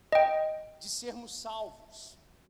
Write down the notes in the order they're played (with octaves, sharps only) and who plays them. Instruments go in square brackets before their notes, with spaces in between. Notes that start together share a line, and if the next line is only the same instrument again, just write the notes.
[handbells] D#5 G5